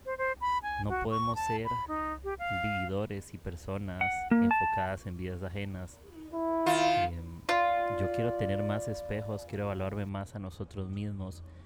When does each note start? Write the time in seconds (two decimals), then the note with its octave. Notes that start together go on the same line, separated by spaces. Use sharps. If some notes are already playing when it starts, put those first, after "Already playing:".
0.06 C5
0.18 C5
0.41 B5
0.63 G#5
0.89 F#4
1.10 C#6
1.35 A5
1.65 B5
1.88 D#4
2.24 G4
2.39 F5
4.01 F#5
4.31 A#3
4.51 A5
6.34 E4
6.66 D#3 F4
7.49 F4 D5